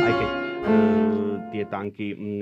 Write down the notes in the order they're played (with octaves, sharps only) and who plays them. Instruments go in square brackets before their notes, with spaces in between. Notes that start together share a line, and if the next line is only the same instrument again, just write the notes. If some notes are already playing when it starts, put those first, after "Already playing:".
Already playing: [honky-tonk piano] F4
[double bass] C#4
A3